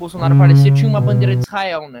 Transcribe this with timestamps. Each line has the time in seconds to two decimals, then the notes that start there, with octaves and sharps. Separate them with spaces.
0.20 C#3
0.92 B2